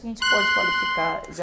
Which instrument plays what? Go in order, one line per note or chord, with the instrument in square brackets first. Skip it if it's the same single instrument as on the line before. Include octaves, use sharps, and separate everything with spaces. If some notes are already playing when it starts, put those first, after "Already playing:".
[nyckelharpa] C6 [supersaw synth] F#6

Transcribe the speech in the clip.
que a gente pode qualificar de Sim.